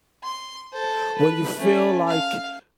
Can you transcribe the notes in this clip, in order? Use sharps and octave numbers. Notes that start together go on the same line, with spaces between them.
C6
A4 C5
B4
A3 C#4
F5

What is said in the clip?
When you feel like